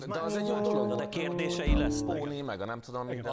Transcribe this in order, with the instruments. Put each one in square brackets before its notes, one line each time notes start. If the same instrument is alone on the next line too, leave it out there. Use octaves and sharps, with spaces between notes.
[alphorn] G#3
F3
[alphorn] A2 [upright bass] D4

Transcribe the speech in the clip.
de más. az egy jó más. dolog de volt. ott kérdései lesznek. Póni, meg a nem tudom, minden.